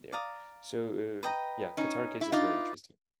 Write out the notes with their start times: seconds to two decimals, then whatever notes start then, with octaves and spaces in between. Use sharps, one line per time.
0.12 D5 F5 A#5 D#6
1.23 B4 D#5 G5 A#5
1.77 C#4 D#4
2.21 E4
2.32 D#4 F4 B4 D5 F5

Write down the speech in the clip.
there. So yeah, Qatar case is very interesting.